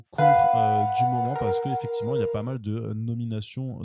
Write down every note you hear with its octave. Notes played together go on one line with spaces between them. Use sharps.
B4 F5 F#5
A#4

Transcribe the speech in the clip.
cours euh, du moment parce que effectivement il y a pas mal de euh, nominations